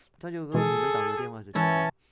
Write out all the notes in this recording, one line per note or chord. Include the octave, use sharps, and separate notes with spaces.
B2 E3 G#3 G#4 A4
E3 G#3 C#4 E4 A5